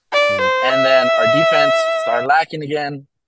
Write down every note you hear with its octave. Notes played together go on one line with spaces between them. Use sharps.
D5
C5
E5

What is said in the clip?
Mhm. And then our defense started lacking again.